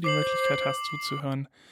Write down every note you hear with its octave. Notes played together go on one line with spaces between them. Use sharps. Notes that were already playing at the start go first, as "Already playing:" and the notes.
C5 D6 C7 F#7